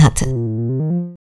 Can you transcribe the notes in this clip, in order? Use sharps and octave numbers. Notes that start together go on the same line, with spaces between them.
C3
A#2
A2
A#2
C3
D#3
F3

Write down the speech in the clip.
hatte.